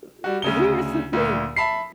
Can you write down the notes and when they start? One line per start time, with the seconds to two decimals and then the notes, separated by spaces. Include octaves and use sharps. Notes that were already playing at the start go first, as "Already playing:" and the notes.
0.24 G3 F#4
0.42 D2 C#3 G7
1.13 D2 A#2
1.56 E5 A5 B5 B6 C7